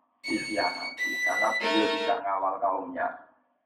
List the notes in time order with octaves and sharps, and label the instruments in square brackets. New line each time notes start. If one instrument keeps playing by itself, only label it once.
[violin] C#7
B6
A3 A#4